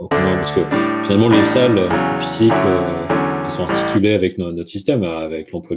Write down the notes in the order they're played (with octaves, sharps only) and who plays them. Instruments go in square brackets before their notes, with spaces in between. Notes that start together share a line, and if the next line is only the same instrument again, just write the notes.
[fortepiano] D2 D3 A3 D4
A2 G3 D4
A1 A2 G3 D4
E2 C#3 F#3 C#4
F#2 D3 F#3 C#4 E4
E2 D3 F#3 C#4
A1 A2 G3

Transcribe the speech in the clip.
comment parce que finalement les salles physiques elles sont articulées avec notre système, avec l'emploi